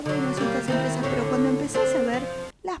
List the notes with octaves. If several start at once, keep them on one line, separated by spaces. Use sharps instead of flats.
D3 F#3
G3 A#3
D#3 C4 E4
A2 D3 C#5
C4 D4 C5
F3